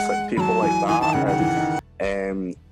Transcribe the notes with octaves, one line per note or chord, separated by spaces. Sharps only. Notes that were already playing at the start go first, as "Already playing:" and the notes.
Already playing: G#3 F#5
F#3 B5
A5
E3 G#5
E3 G#5
D#3 A5
C#3 F#5
D#3 F#5
E3
D#3